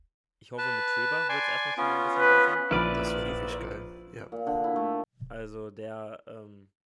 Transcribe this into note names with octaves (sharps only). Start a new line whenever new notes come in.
B4 A5
D5 G#5 C6
B3 C#4 F4
B4
A#1 E4 B4 D5 F6 D7
A#2
D3
E4
A3